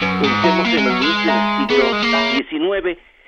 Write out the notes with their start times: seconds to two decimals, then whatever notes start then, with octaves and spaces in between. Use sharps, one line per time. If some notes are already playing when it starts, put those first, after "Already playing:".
0.02 F#2 B4
0.23 G#2
0.44 F#3 E5 A#5
0.65 A#3
0.78 G#3
0.86 F#3 B4
1.02 G#3
1.28 E5 A#5
1.70 B3 G#4
1.81 A#3
1.92 G#3
2.02 A#3
2.13 C#5 E5 G#5 B5